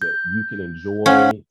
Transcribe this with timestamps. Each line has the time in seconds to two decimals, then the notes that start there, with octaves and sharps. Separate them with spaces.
0.02 G6
1.06 C#4 C5 F5 F#5